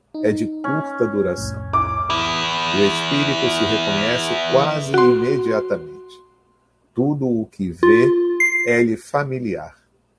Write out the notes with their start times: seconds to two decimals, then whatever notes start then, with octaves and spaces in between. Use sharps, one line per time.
0.14 D#4
0.64 C#4
1.38 C2 F2 A2
1.73 D6
2.10 B3 E4
4.94 F#4 C6
7.83 F4
8.40 C7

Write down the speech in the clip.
é de curta duração. O espírito se reconhece quase imediatamente. Tudo o que vê é-lhe familiar.